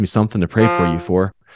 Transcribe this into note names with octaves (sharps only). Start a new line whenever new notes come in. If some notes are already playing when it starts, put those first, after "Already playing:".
F3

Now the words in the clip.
me something to pray for you for,